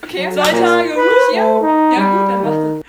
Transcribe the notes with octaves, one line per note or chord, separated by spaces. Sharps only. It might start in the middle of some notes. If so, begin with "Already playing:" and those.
F#3
A#2
B4
A3
D#4
G3
D#3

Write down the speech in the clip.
Okay, Zwei mach. Tage. Uh. Hier, Ja, gut, dann mach das.